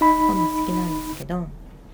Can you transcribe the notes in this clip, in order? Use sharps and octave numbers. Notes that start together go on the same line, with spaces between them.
D#4 B5